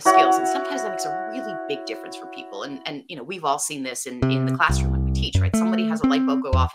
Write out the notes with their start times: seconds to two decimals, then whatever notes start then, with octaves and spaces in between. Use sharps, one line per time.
0.05 E4 F#4 C#5 F#5
4.22 C3
4.69 C2
5.35 F#2
5.54 A3
6.04 C4
6.53 E2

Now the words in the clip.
skills, and sometimes that makes a really big difference for people. And and you know, we've all seen this in in the classroom when we teach, right? Somebody has a light bulb go off,